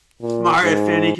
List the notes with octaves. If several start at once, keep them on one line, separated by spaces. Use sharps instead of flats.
A#2
G#2